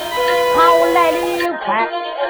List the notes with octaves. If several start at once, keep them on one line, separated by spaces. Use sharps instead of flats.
B4 B5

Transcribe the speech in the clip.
看我来的快，